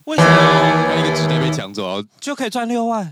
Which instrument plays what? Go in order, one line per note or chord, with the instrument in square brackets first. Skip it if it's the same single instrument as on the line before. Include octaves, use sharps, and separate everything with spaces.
[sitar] D#2 E3